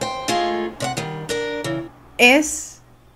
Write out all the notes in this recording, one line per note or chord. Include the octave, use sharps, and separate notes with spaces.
C5 G5
G#3 A3 D#4 F4 G#4
C3 D5 F#5
D#3 G3
D4 A#4 D5
C#3 E3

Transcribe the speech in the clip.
es